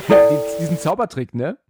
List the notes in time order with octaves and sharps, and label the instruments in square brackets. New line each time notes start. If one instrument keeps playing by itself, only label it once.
[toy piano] E4 A4 D5 G5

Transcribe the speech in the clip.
Die, diesen Zaubertrick, ne?